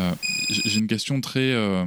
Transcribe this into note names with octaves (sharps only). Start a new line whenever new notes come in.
D#7